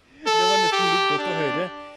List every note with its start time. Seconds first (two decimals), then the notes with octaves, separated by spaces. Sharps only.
0.27 A4
0.73 G4
1.18 D4